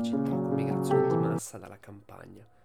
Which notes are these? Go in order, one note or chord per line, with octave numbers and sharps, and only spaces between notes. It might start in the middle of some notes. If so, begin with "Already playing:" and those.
Already playing: A#2
C#3
F#3
C#3
F#3
C3 G4 A4
E3